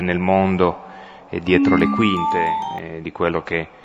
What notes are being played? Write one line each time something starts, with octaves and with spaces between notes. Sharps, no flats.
C#4
G#3
D6
A5
A5
A#5
G5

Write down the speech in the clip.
nel mondo e dietro le quinte eh, di quello che